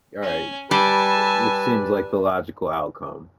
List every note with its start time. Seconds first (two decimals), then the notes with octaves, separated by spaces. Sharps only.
0.22 C#4
0.71 G3 G4 B4 G#5 A5 E6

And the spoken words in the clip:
all right, this seems like the logical outcome.